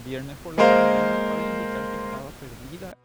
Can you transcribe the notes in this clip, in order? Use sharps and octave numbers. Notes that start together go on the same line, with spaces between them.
G#3 A#3 A#4 C5 F5